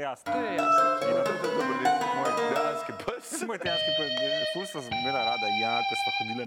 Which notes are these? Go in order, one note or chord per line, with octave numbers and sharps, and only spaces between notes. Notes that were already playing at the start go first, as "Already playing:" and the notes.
G2
E5
C5
C#5
G#3
B4
C4
F#5
B3
D#5
A#3
E5
D#5
G5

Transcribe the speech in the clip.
jasno. To je jasno. Čeprav to je tudi dober lik, moj dejanski pes. Moj dejanski, ful so imela rada, ja, ko smo hodili